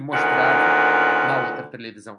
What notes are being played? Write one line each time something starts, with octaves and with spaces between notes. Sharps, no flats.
D2 A#2 D#3 C#4 F#5